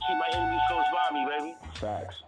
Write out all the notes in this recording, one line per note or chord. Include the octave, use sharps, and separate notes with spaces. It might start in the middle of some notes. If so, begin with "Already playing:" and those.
F#5 A5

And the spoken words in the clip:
keep my enemies close by me, baby. Facts,